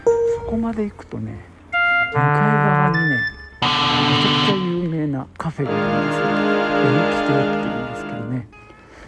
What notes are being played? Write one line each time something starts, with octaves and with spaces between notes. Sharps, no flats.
A#4
F5
D3
A6
B2 D3
D#3 G#3 D4 F4 F5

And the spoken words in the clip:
そこまで行くとね向かい側にねめちゃくちゃ有名なカフェがあるんですよ。えのき亭っていうんですけどね。